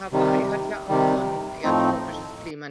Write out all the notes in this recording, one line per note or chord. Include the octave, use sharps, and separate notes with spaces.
C3 D#3 G3
C3 D#3 G3
A2 F3 A3 C4 D#4